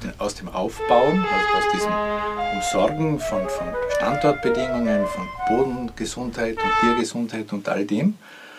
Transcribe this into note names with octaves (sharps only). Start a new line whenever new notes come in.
A4
G#4
G#3
F5
E5
C#5
G#4
D#5
B4
D5
F5
A#4
E5
D5
C6
F#5
A4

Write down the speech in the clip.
den, aus dem Aufbauen, aus, aus diesem Umsorgen von, von Standortbedingungen, von Bodengesundheit und Tiergesundheit und all dem.